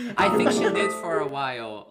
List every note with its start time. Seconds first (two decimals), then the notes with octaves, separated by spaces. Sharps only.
0.17 B1 A#5 D#6 E6 F7
0.33 G#3 A#3 C4 D4 F4 G#4
0.55 G3 A3 E4 D5
0.75 A3 C5 D#6 B6
1.09 G4 G#4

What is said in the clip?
I think she did for a while.